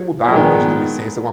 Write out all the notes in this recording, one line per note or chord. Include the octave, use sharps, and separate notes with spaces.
A#2 D#3 F3 G#3 B3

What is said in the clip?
mudado, pedido licença, alguma